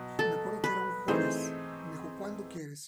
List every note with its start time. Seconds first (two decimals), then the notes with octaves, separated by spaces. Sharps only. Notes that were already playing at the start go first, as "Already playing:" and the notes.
Already playing: B2 F#3
0.19 A4
0.64 B4
1.08 E3 A3 C4 D#4 G#4 C5